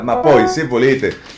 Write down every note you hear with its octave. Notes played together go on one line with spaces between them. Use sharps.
B3
E4
F#4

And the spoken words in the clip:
Ma poi, se volete,